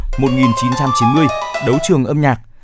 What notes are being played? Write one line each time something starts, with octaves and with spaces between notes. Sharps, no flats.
C5
C#5
C6
C5
A5
D6
G#5
D5
D#5
B5
E5
E5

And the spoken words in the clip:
1990, Đấu trường âm nhạc,